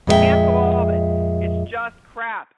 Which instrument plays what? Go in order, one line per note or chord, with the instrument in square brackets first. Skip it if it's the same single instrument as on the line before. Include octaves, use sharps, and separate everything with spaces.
[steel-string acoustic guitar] F2 A#2 G#3 E4 E5 G5